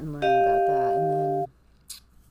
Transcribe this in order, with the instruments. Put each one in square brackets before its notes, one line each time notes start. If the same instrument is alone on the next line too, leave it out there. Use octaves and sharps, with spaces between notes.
[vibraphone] G4 D#5 F5